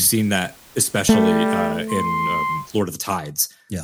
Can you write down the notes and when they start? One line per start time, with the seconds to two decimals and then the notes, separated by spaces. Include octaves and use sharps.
1.09 G3 A3
1.91 C6